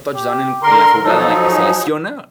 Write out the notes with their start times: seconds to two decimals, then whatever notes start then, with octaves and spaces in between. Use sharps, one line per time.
0.15 G4
0.63 D3 A#4 A#5 C6
1.04 F3 F#3 D#4 A4
1.49 G#4